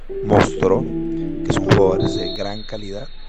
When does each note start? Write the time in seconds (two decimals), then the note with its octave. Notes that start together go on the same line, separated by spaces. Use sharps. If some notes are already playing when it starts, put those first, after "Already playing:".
0.09 G4
0.25 E3
0.41 G4
0.57 A#3
0.73 E3
0.88 E3
1.03 E3
1.20 D4
1.35 E3
1.51 D4
1.66 G4
1.82 F3
1.98 E4
2.13 E4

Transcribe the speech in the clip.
mostró que son jugadores de gran calidad